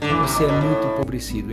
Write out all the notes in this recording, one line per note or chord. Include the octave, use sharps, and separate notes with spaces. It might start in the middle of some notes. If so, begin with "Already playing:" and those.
D3
E3
C3
B2
B2
A2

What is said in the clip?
você é muito empobrecido.